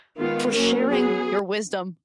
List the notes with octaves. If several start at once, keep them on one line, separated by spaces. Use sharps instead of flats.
D#3 G#3 B3 F4
F#3 A#3 C#4 A#4
F#3 B3 G#4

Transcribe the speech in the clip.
for sharing your wisdom.